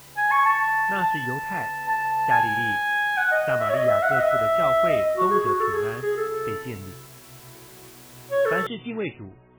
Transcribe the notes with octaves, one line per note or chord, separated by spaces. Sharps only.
G#5
C#6
A5
A5
A5
G#5
F#5
D#5
E5
C#5
D#5
E5
F#5
E5
D#5
E5
D#5
F#4
G#4
F#4
A4
G#4
G#4
A4
C#5
A4